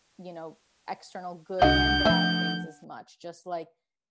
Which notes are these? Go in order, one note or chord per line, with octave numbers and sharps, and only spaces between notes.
C2 D3 F#4 D#5 F#5 G6
F3 A3 B4 C5 E5